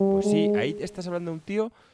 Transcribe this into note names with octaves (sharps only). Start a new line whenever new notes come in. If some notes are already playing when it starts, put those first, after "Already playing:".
Already playing: G3
G#3